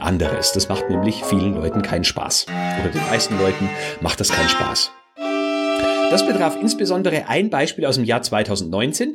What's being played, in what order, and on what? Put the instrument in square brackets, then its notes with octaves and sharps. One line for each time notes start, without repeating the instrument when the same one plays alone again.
[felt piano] A#4 C#5 G#5 B5 F#6 G#6
G4 A#4 B4 F#5 A5
C4 D#5 A#5
G#4 C#5 D#5 F5 G5 C#6
A3 A#3 F4 B4
F5 E6
[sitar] F2
D3 G4
D3
C4 F4 A#4
[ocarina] D4 [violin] G4 E5